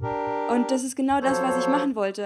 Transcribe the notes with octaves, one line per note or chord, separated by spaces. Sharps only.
D4 G4 A#4
F3 F#3 A4 C5 C#5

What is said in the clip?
Und das ist genau das, was ich machen wollte.